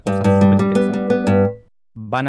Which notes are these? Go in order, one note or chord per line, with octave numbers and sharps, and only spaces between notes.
G2
G2
G3
G3
B3
G3
B3
G2